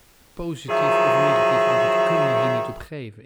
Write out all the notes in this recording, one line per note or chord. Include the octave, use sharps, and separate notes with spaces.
D#3 F3 F#3 G#4 E5